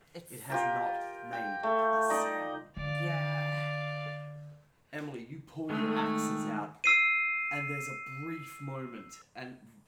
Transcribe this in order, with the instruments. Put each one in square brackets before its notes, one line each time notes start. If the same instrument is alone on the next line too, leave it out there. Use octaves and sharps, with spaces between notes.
[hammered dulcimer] F4 G4 A#4
G5
A3
D#4 D5 D#5 A#5
[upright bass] D3 [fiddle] D5 F5
[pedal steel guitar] D#3 G#3 [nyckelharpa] A3
[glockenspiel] E6 C7 D#7